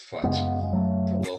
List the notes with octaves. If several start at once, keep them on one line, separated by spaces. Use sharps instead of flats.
F#2 C#3 G#3 B3
G#3
F#3 A3